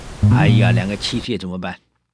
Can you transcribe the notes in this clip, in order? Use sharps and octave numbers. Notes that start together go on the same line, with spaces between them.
G#2
B2
D#3
A#2